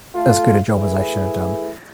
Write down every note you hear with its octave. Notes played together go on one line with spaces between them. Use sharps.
A3 F4
E3 A3 E4 G#4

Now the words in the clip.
as good a job as I should have done,